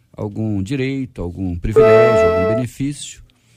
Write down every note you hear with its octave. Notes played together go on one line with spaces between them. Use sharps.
A3 A4 E5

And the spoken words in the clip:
algum direito, algum privilégio, algum benefício.